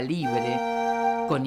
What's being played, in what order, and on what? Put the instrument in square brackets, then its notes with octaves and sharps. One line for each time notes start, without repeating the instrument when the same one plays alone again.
[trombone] A#3 [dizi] G5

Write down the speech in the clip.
libre con